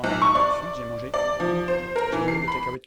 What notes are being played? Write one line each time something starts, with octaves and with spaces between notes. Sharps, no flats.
B1
C#6
D5
D5
F3
C5
A#4
E3
C7
B5